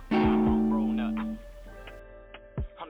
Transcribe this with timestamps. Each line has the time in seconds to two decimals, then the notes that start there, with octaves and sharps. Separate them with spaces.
0.11 A3 D#4 F#4 G5